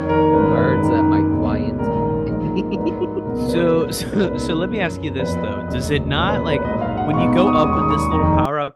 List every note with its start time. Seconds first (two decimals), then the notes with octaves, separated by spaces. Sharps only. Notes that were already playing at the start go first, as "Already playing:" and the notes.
Already playing: F2 D#3 A#3 D#4 C#5
0.09 A#4
0.34 G#1 F#2 D#3 G#3 B4
0.58 B4
0.82 F#2 D#3 A#3 D#4
1.30 C#2 B2 A#3 C#4
1.79 A#1 G#2 D#3 G#3 C#4 A#4
2.28 G#2 F3 A#3 D#4 A#4
2.76 G#2 F#3 A#3 D#4 B4
3.25 C#2 B2 F#3 B3 A#4
3.49 B4
3.73 A#1 G#2 F#3 C#4 B4
4.16 A#4
4.22 C#2 B2 A#3 D#4 B4
4.71 F#2 F3 A#3 C#4
5.19 F2 F3 B3 B4
5.43 D#5
5.68 F1 D#2 C#3 F#3 D#5
6.16 B1 A#2 F3 A#3 C#4
6.29 B4
6.52 B4
6.65 A#1 G#2 F#3 D#5
6.81 F5
6.97 F#5
7.14 B1 B2 G#3 B3 D#4 C#6
7.38 C#6
7.47 D#6
7.56 C#6
7.62 D#2 D#3 G#3 C#4 D#6
7.73 C#6
7.82 D#6
7.91 C#6
8.11 F1 F2 D#3 A#3 A#5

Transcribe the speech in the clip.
birds that might fly into me. So, so, so let me ask you this though: Does it not like when you go up with this little power up?